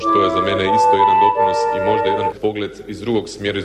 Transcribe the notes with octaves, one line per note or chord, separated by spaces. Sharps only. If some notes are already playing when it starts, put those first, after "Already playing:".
E4 C#5 D6
B4 A5
A5 B5
A#4 D5 A5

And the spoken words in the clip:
što je za mene isto jedan doprinos i možda jedan pogled iz drugog smjera, iz